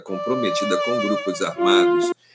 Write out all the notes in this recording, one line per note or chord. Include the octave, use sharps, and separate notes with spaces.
D5
F4